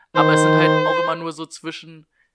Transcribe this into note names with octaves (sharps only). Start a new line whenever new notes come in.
D#3 C5